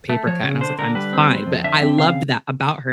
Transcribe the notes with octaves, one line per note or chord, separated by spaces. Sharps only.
A3
F3 C#5
C#3
D3 C5
D3 A#4
G3 B4
C4
C4
F2
D3 E5
C4
C#3 F5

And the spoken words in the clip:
paper cut. And I was like, I'm fine. But I loved that about her.